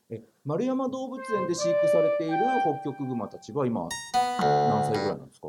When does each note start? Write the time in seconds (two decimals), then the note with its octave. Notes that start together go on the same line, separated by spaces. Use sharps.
1.17 C5
1.60 D5
2.30 G5
3.91 A#5
4.14 B3
4.42 D2
4.95 G2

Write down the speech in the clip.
え、丸山動物園で飼育されている北極熊たちは今あ、何歳ぐらいなんですか？